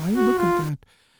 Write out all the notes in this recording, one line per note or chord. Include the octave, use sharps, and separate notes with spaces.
F#4
F4